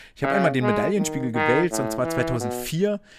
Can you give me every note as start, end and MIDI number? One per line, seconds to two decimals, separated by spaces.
0.23 0.50 49
0.62 0.88 56
0.96 1.27 51
1.34 1.61 51
1.71 1.96 45
2.03 2.38 52
2.40 2.63 47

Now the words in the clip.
Ich habe einmal den Medaillenspiegel gewählt, und zwar 2004